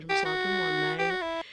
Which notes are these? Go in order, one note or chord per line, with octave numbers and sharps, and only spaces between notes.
G4
F#4
G4
F#4
E4